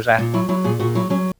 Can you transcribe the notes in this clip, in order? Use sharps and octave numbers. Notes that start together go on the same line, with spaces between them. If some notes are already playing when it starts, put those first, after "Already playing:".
A#2 D#4
F#3 E4
F#3 E4
A#2 G#4
A#2 F#4
F#3 E4
F#3 C#4